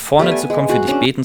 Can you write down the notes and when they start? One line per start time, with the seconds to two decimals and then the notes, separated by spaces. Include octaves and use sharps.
0.19 G3 A3 B3 E5
0.32 G#5
0.50 G#3
0.69 F#4 G#4
0.88 C#4 D4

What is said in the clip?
vorne zu kommen, für dich beten